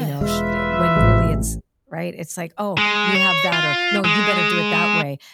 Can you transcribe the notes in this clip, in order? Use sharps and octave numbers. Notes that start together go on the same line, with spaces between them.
E1 G#3 F4 B4 E5
A1 C3 F3 G#3
G#3
C#5
F4
G#3